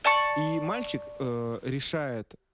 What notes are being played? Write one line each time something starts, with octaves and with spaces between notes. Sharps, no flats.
D5 A5 C#6